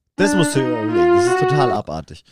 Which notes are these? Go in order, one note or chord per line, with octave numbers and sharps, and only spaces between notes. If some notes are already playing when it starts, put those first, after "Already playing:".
D4
D#4
F4
F#4